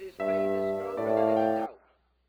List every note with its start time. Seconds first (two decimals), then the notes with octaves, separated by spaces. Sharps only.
0.20 G2 E5
0.97 A2 D5
1.17 F5
1.37 G5